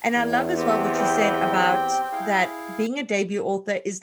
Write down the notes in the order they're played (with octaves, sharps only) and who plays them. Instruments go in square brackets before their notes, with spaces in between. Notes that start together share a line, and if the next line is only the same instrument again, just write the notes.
[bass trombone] E2
[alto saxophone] B3 [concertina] C4 G4
[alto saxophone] G5
[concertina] E4 G#4 F5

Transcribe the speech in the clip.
And I love as well what you said about that being a debut author is